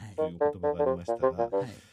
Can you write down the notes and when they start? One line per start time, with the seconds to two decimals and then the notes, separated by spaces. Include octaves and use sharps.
0.18 D#3
0.41 D3
0.63 D3
0.79 D3
0.86 C3
1.08 A#2
1.23 C3
1.38 A#2
1.53 G2